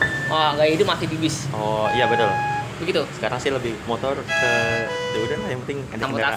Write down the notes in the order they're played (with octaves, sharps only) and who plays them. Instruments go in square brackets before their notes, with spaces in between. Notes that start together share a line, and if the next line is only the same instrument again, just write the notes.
[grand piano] A6
[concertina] G#5
[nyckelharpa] E5 G#5
B4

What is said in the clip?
oh gaya hidup masih di bis Oh iya betul. begitu Sekarang sih lebih motor ke ya udah lah yang penting ada Transportasi.